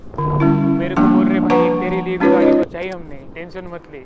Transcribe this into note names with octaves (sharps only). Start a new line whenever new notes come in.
D3
G3 C#4 E4
F3 G3 A#3 B3 D4 A5
F3 B4 F#5 A5 A#5 C#6
G#3 C#4 D#4 F4 B4 C#5
C#5 D#5